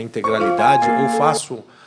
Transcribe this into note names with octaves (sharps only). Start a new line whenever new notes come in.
C5 C#6
F4 A4 F5
G#5 C6
A#3 E6 A6 C7
A4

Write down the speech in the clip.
integralidade ou faço